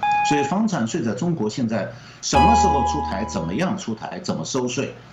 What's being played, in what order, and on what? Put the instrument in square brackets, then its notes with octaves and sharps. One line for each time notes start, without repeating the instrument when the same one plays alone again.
[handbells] G#5
[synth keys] D#2 B5 [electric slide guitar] G#5